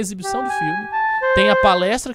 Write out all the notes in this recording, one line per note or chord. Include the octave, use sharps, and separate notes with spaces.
G4
G#5
A5
C5